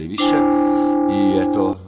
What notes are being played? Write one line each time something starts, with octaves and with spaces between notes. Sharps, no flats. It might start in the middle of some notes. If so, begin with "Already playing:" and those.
D4 E4 C5 G5 G#5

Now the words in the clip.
i više. I eto,